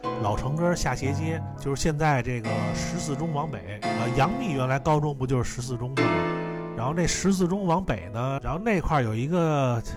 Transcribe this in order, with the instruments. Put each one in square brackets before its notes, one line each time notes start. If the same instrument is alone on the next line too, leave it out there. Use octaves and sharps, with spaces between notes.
[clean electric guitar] D2 [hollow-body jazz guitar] B2 E4 B4 [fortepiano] F#5 C6
[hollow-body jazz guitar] C#2 C#3 [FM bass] G2
[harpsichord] A#2 C#3 E3 F3
A2 C#3 F3 C#4 D#4 F4
[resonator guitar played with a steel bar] E3 C4 D4 D#4 F4 A4